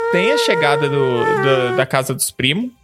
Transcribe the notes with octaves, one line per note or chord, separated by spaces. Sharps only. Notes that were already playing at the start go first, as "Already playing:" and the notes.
Already playing: A#4
A4
G4
F#4